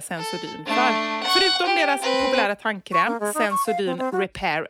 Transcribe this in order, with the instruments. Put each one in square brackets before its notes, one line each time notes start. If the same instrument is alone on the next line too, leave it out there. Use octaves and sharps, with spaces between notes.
[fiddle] A4
A3 D4
F#5 C#6
G4
C4 B4
[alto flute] C#6
A#3
G#3
D#4
C#6
F5
C4
C4
F#4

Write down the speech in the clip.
Sensodyn för. Förutom deras populära tandkräm Sensodyn Repair